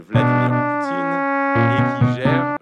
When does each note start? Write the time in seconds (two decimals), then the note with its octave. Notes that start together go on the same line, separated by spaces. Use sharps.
0.14 B2 D4
0.50 D4
0.84 C#4
1.55 A#2
1.78 B2
2.01 B2
2.25 C3 D4